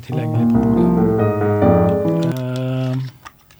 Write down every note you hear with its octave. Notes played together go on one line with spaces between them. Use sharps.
D#3
A#2
C2
F3
A2
G#2 D#5
G#2
F2 D5
G#3
E3